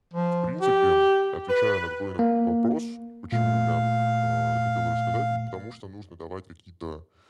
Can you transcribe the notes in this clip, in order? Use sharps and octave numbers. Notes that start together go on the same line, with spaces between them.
F3
G4
B4
A#3
A#2 A3 F5